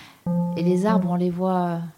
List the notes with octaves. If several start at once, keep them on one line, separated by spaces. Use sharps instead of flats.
F3
F#3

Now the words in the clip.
Et les arbres, on les voit